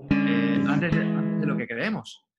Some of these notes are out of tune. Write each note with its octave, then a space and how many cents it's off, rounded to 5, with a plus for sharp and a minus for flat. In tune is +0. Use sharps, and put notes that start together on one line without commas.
D3 -5 G#3 -40 C#4 +0
E3 +0 G#3 +15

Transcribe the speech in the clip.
eh, antes, de, antes de lo que creemos.